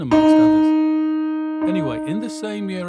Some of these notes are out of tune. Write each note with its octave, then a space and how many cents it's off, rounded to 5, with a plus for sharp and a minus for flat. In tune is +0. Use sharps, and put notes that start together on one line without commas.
D#4 +0
D#4 -10